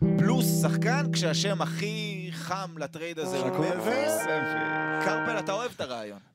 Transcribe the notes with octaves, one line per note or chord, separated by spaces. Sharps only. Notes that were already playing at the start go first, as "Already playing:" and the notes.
E3 G3
F#3
A2
D#3 A#4 G5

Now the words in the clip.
פלוס שחקן, כשהשם הכי חם ל trade הזה הוא חכו לזה, ממפיס. ממפיס. קרפל, אתה אוהב את הרעיון.